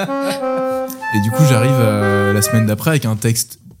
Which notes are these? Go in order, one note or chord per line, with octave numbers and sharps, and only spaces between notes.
C#4
C4
A5
C4
G4
D#5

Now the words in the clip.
et du coup, j'arrive euh, la semaine d'après avec un texte